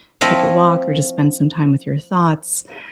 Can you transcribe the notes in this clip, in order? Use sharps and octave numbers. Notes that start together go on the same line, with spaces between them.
F3 A3 C4 E4 D#5 F5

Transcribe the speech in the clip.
take a walk, or just spend some time with your thoughts.